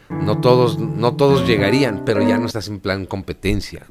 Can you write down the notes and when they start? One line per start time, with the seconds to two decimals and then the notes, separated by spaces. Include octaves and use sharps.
0.10 D3 E3
1.29 D#2 F3 C4 C#5
1.56 C3 D4 G4 D#5 A5
2.15 B3 A4 A#4 C#5 D#5